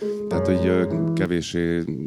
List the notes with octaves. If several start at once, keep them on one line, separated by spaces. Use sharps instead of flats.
G#3
F#2
G#3
E3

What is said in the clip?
Tehát, hogy kevésé